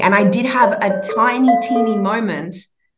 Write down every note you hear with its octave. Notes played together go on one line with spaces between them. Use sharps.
C5
D5
C#5
A4
F5
A4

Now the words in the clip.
And I did have a tiny, teeny moment,